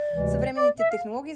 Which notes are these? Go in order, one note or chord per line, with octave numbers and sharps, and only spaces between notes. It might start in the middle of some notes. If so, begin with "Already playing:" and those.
Already playing: D5
D2 C3 E3 G#3
D5
E5
F5